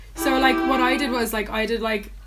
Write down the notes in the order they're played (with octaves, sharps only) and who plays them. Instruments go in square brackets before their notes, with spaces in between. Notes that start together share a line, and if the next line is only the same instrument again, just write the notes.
[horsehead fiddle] E4 G4